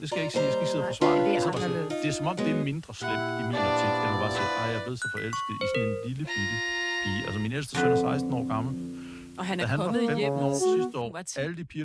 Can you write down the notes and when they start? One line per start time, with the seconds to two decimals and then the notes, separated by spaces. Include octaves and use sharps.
0.11 F4 D5 A#5
0.34 D#2 G3 C5 A#5
1.01 C4 D4 F4 B4 C#5 F5
1.53 D3 G#4
1.90 D#4 F4
2.37 F#3 G#3 B3
3.01 A#2 E4 G4 F#5
3.53 F3 B3 D4 E4 D5
4.35 B4
5.02 F#6
5.17 B6
5.33 C#6
5.61 C5
5.75 A#4
6.25 F4 A#5
7.74 F2 D3 B4
9.89 A#3
10.21 C#3
10.60 F#4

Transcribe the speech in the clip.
Det skal jeg ikke sige. Jeg skal ikke sidde og forsvare det. Det er, så bare sige, det er som om, det er mindre slemt i min optik, end at man bare siger, ej, jeg er blevet så forelsket i sådan en lille bitte pige. Altså min ældste søn er 16 år gammel. Mm. Og han er da han kommet var 15 år sidste år, var alle de piger,